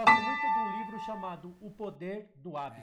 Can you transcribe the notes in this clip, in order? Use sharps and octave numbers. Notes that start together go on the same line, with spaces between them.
A5 D6 B6